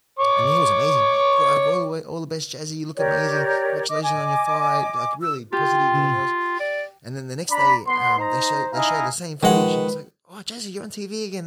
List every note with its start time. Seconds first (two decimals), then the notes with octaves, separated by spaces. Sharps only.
0.19 C#5 C#6 D6
2.97 G4 A#4 C#5 D5
3.89 D#5 D6
4.02 D#5 G#5 D6
5.22 E6
5.52 F4 G4
6.60 D5
7.51 D4 D5 A#5 B5
7.87 B3 C6
8.18 D#4 C5 A#5
8.73 D#4 E4 D#5 F5 G#5 A#5
9.43 D#3 F3 G#3 B4 F#5